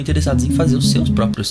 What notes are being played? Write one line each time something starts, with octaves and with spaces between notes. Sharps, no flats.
E2
C#4
E2 B3
C#4
C#3
B3
C#3
G#3
E2 A#3
G#3